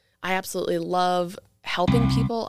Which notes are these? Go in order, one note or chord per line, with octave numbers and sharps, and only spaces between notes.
C2